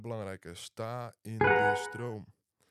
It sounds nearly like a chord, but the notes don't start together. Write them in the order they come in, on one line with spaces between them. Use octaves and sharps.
G#4 B4 F#5 A#5